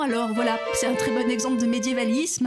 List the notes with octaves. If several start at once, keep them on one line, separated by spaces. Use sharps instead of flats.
E5
A#4 D5
A#4 C5
A4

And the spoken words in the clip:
Alors voilà, c'est un très bon exemple de médiévalisme.